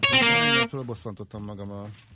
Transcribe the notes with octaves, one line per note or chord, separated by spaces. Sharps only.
C#5
C4
A#3